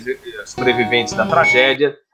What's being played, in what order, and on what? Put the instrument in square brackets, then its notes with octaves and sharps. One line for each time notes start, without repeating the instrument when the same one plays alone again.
[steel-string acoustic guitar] D#4 F#4
G3
C3 G#5
[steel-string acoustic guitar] D#4 [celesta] C#7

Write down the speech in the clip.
sobreviventes da tragédia,